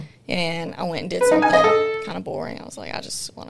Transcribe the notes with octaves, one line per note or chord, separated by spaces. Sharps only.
B4
D#4
G#5
D#5
A4